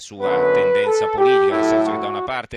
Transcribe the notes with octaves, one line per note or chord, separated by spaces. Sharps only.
F#2 D3 F#3 B3 B4
A4
G4
A2 F#3 A3 E4
F#4